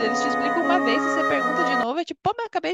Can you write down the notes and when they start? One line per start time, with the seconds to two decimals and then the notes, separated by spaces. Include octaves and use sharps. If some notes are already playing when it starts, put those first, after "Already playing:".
Already playing: F2 C#3 F3 B3 D#5
0.60 C#3 G#3 C#4 G#4
1.38 F2 F3 B3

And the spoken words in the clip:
Eles te explicam uma vez, se você pergunta de novo, é tipo, pô, mas acabei